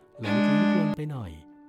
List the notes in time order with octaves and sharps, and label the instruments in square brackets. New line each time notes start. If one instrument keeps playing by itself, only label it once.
[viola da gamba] G#3 D4